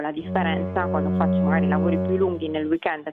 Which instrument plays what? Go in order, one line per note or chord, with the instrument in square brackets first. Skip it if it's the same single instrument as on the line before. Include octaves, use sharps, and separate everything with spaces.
[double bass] F#2 F#3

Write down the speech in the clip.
la differenza quando faccio magari lavori più lunghi nel weekend